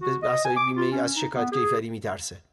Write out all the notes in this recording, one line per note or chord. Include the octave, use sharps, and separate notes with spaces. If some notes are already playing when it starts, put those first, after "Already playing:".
F#4
D#5
G#5
D6
F4
C#4
D#4
B3
G#4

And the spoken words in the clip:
بحثای بیمه ای از شکایت کیفری میترسه.